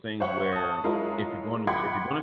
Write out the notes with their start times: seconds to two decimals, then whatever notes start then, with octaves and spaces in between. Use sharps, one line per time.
0.20 C5 C#5 E5 F#5 C#6
0.52 A5 D#6
0.84 G#3 E4 F4 A#4 C#5
1.67 F#5 G5 B5 C6 D6 G#6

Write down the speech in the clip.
things where if you're going to if you're going